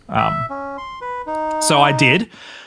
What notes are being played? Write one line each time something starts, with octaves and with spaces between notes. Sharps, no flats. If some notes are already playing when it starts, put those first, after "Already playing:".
E5
C#4
C6
B4
D#4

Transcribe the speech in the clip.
Um, so I did.